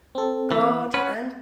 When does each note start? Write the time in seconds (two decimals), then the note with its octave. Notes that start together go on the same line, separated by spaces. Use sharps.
0.15 C4 A4
0.52 E3
0.94 C#4 B4 F#5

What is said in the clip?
God and